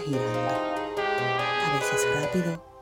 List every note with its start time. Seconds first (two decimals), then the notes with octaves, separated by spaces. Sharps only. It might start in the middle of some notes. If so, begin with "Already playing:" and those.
Already playing: G#4
0.13 C4 D#4
0.34 F3
0.55 F4
0.76 G#4
0.97 G#3 G4
1.18 B2
1.38 D4 G#4
1.60 G4
1.80 G#3 B4
2.02 B2
2.23 D4